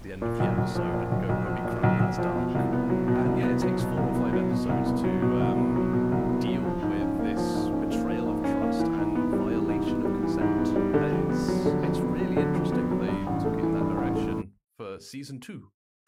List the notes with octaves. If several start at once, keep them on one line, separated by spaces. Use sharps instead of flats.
A#2
B1
B1
F3
A#2
B1
B1
F3
A#2
B1
B1
F3
B2
C2
B3
F#3
B2
C2
B3
F#3
B2
C2
B3
F#3
B2
C2
B3
F#3
B2
C2
B3
F#3
B2
C2
B3
F#3
F3
G#2
C#4
A#3
F3
G#2
C#4
A#3
F3
G#2
C#4
A#3
E3
G#2
B3
G3
E3
G#2
B3
G3
E3
G#2
B3
G3
D3
F2
B3
F#3
D3
F2
B3
F#3
D3
F2
B3
F#3
G2
A1
A3
E3
G2
A1
A3